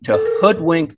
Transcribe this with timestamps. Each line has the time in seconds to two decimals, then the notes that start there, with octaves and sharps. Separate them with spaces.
0.14 A4
0.25 A#4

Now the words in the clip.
to hoodwink